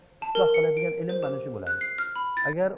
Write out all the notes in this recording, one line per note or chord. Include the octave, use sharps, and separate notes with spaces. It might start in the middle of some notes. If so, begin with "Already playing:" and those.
A5
A#4
C#7
D7
C5
G4
F#6
C7
F6
B5
A6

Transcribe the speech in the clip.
isloh qiladigan ilm mana shu bo'ladi. Agar